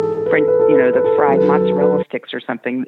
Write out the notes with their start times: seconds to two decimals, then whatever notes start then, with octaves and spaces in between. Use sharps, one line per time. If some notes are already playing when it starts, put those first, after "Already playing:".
Already playing: G#2 E3 G#4 A4
0.15 A4
0.26 B4
0.37 A4
0.48 B4
0.60 A4
0.71 B4
0.81 A4
0.93 B4
1.04 A4
1.14 B4
1.27 F#2 D#3 F#3 A4
1.37 B4
1.48 A4
1.59 B4
1.70 A4
1.81 B4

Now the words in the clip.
French, you know, the fried mozzarella sticks or something.